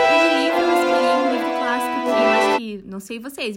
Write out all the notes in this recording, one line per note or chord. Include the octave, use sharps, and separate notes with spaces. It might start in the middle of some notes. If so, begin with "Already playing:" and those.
Already playing: E4 B4 E5 G5
B3 D4 F4 C5 F5
B3 E4 B4
A3 D4 G4 B4 E5